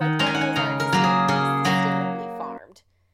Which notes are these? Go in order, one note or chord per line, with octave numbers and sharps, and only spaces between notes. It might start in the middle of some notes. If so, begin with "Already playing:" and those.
Already playing: D#3 F#5
G#3 C#4 A#5
G#5
F#5
G#5
C#3 A#5
A#4
F#3 A#3
G#4
C#3 G#4
F#3 A#3 F#4